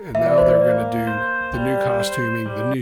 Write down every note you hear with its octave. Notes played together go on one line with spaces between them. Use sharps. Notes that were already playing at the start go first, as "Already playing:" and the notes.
Already playing: A#4
E3 E5
D5
C5
D5
A#3
C5
G3
C5
G3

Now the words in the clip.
and now they're going to do the new costuming, the new